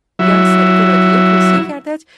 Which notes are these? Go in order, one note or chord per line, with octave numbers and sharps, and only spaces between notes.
F#3 E4